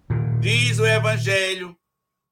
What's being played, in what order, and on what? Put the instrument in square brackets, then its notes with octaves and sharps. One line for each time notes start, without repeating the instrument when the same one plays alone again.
[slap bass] A#2 D#3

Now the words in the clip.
diz o evangelho